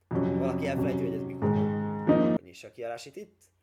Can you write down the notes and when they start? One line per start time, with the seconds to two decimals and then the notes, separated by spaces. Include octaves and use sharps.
0.11 F2 C3 F#3 C#4
0.76 C3 F#3 C#4
1.42 G#2 D#3 G#3
2.07 F3 A#3 D#4